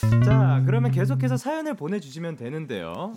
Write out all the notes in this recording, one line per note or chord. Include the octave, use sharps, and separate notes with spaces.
A2
A#2
B2
C3